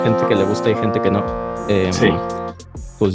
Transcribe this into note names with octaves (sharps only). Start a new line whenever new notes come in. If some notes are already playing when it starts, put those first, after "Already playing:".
Already playing: F3 C4
A#3
A#2 C4
A#2 A#3
F3
D2
F3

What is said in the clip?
gente que le gusta y gente que no. Em, sí. Pues